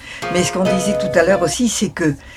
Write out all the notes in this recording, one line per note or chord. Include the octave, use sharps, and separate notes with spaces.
F3 A#3 G#4 C#5
C#3 B3 A4 B4 D#5
F4 D5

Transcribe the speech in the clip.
Mais ce qu'on disait tout à l'heure aussi, c'est qu'il